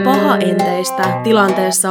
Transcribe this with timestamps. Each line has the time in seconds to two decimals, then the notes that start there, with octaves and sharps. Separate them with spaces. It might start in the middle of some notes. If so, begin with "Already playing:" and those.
Already playing: B2 G3
0.14 G#3
0.59 C4
1.03 B2
1.48 E3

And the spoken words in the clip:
pahaenteistä tilanteessa